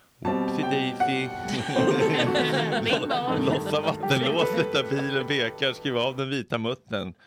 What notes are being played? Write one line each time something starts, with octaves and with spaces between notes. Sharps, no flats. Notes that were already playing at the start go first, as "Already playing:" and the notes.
B2 G3 C4 A5
G5
F#5
C3 D#3 A3 C4 C5
A4
F#4
G2 D#3 A3
G4
A4
B4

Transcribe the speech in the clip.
Whoopsie daisy. Bing bong. Lossa vattenlåset där bilen pekar, skriv av den vita muttern.